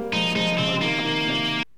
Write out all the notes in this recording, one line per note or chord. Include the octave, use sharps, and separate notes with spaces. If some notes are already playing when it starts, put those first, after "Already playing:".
Already playing: G3 A#3 C4
F3 G#3 D#4
F3 G#3 D#4
C#3 C4
C3 D#3 A#3
C3 D#3
C3